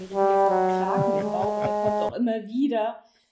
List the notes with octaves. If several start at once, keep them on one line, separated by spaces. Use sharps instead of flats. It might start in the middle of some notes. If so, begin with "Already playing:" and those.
G3
F#3
G3
G#3